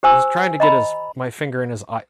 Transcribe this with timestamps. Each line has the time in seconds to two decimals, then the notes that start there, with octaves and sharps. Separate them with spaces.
0.03 G4 C5 G#5 E6
0.60 D#5 A#5 B5